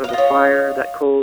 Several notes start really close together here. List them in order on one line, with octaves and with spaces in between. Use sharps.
F5 D#5 F4 C#5